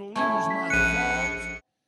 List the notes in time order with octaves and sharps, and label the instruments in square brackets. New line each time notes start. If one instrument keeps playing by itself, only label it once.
[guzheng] A3 C#4 E4
[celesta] B6
[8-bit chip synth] A#1 C#7 [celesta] F#6 D#7